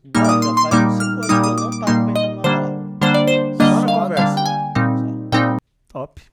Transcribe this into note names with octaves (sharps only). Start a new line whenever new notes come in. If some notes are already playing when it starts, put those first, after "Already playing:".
A#2 G3 A#3 D#4 F6
D6
D#6
C6
C6
A#2 G3 A#3 D#4 D6
F6
D6
A#2 G3 A#3 D#4 D#6
D#6
D6
D6
A#2 G3 A#3 D#4 C6
D#5
D3 G3 A#3 D4 C5
D3 G3 A#3 D4 C5
D5
C5
D3 G3 A#3 D4 D#5
F5
D3 G3 A#3 D4 F5
G5
G#5
A#2 G3 C4 D#4
A#2 G3 C4 D#4 G5